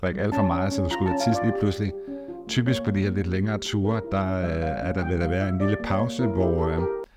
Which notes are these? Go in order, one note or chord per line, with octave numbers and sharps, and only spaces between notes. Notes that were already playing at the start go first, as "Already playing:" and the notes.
G3
C#4 A5
C#4
C#4
F4 A#5
A5
C#4
F5
F4 D5
G4
G4
G4
C#4
F4
A3
A#3 C#5
A#3
A#3
G4
G4
G4
C#4 A#4
E4
C#4
G3 E5
G3 F5
C#4
G3 G5
G3 F5
F4 E5
G4 D5
A#3
C#5
A#3
E4 A#4
E4 G4
G4 A4
G4 A#4